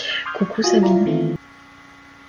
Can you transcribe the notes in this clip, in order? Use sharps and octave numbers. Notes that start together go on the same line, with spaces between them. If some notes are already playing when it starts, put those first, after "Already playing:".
F6
C6 D6 D#6 F6 G6 G#6
C#6
F4 F#4 G#5 D#6
E4 F4 D5 A#5
D#3 E3 A3 B3 C4 F4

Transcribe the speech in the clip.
Coucou Sabine.